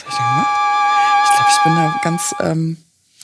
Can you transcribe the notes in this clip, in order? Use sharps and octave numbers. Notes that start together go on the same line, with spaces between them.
G#5 D6